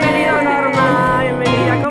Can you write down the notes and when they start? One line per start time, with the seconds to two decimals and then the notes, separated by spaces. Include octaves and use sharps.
0.01 C3 F#3 A#3
0.73 F#2 C#3 F3 C4 D#4
1.45 A#2 G#3 C4 F5 G#5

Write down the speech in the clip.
Bienvenido, Norma. Bienvenida. ¿Cómo